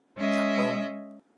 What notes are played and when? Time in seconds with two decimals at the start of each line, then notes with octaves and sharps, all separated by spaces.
0.17 G#3 C#4 D#5 E5